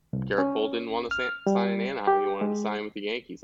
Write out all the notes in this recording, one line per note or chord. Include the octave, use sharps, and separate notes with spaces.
C2
C#4
F6
G3
G4
G#3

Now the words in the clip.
Gerrit Cole didn't want to sign in Anaheim. He wanted to sign with the Yankees.